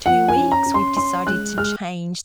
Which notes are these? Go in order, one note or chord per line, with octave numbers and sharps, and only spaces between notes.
F3 F#5
G#5
C#4
A#5
C#4
C6
C#4 C6
G#3 F#6
G#3 F6